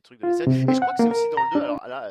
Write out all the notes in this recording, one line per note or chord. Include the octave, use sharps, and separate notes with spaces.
F4
C3
C4
F#5
A#3
A#4
A#5
D4